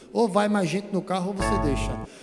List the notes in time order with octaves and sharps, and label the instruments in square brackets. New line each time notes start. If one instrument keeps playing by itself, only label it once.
[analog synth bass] G1 [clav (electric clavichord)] A2 C#5 A5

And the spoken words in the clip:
Ou vai mais gente no carro ou você deixa.